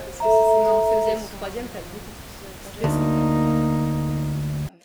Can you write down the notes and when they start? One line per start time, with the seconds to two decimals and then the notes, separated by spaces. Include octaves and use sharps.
0.20 A4 E5 A#5
2.84 D2 A#3 D#4